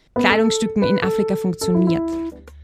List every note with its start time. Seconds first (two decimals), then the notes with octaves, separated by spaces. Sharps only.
0.16 B3
0.30 A4
0.82 B4
1.02 A4
1.61 A4
1.74 E4
1.87 E4